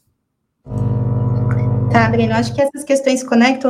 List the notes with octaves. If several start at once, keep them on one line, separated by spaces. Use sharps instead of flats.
G#1 B2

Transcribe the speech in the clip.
Tá, Breno, acho que essas questões conectam.